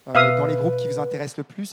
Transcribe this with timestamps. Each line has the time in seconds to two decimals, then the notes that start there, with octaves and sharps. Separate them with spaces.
0.15 B2 B4 E5 F5 D#6